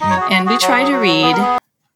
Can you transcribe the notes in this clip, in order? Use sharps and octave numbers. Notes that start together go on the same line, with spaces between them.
D#4 D#5
C#5
F#4 G#4
F#4
F#4 G#4
F#3 F#4
G#4
F#3
G#4
F#3 F#4
F#3
B3 G#4
A#4
B3 G#4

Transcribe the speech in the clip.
And we try to read